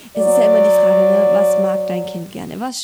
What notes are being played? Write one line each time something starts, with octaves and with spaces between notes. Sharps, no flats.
F#3 D5